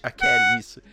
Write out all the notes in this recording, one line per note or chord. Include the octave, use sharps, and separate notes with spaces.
F#5